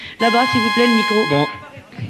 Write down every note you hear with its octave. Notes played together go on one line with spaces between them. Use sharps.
G#5 C6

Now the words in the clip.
Là-bas, s'il vous plaît, le micro. Bon.